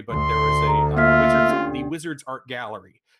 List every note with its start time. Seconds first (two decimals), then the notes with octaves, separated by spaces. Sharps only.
0.12 D2 C6
0.68 A#5
0.97 A#3 F4 E5 F6 B6
1.49 C#4 D4 G4